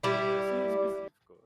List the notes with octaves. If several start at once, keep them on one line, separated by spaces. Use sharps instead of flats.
G3 E4